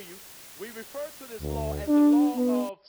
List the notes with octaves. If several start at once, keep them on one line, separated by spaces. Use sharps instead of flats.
D2
D4
B3